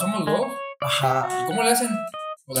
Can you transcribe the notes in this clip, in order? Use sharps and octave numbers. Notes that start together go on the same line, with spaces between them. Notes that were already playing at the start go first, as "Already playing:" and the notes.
E5
G#3
C#5
D5
G4
F#4
F#5
E5
D#5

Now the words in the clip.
somos dos. Ajá. ¿Y cómo le hacen? Pues